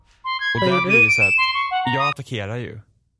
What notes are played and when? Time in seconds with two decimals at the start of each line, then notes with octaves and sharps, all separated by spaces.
0.25 C6
0.40 G#6
0.57 B5
0.71 D6
0.89 D#7
1.08 D7
1.21 E7
1.38 C6
1.54 C#6
1.71 F#5
1.85 A#5
1.98 D#6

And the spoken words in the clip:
Och Vad där blir du? det så här att jag attackerar ju.